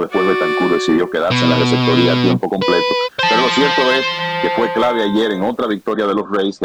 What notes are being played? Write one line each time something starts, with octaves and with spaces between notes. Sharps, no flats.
F#4 D5
B2
B4
C5 A5